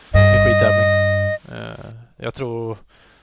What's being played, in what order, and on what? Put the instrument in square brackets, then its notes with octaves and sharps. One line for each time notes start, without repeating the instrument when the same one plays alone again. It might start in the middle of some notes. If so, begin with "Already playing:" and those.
[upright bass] G2 [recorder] D#5